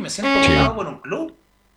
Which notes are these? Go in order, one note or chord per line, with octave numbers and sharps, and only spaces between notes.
C#4